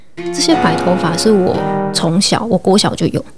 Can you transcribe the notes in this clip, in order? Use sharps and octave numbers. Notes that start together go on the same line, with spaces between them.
F3 F4 C#6
A1 C#3 B3 F#5
D3 D#3 G3 D#4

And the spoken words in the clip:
这些白头发是我从小，我国小就有。